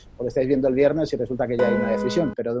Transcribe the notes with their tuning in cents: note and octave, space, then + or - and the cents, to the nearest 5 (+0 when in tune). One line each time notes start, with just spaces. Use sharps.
G#3 +0 B4 +0